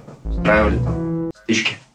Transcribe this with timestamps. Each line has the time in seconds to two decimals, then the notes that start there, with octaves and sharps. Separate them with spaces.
0.25 A1
0.38 F3
0.55 C#2
0.72 B2
0.87 E3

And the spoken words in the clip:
устраивали там стычки.